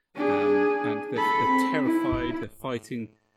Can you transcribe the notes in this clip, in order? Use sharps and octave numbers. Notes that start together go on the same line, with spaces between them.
D4 G#4
A4 B5
C4
E4